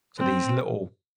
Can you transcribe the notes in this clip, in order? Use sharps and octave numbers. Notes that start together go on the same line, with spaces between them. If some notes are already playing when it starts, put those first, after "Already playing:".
C4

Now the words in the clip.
So these little